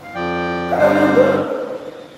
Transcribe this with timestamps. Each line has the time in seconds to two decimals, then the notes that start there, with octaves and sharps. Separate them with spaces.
0.03 F5
0.15 F2 F3 D5 G5
0.78 G2 D3 G3 C5 F5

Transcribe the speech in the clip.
o cara veio andando.